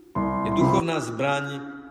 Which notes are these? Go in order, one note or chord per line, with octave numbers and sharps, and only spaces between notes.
C2 C6
C6
C3 F3 B5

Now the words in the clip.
je duchovná zbraň,